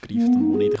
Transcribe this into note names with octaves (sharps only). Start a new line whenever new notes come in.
A#3
B3
D#4
G#4